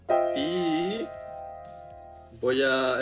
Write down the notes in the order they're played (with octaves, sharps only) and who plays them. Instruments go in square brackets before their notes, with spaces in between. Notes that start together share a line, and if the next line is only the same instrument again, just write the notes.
[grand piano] F4 C5 D#5 E5 G5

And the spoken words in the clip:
y Voy a.